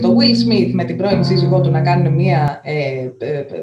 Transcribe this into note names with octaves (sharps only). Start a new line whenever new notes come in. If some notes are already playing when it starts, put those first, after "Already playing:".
Already playing: B1 B2 A#3
F2 C#3 F3 G#3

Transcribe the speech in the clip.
το Will Smith με την πρώην σύζυγό του να, κάνουν μία, ε, ε,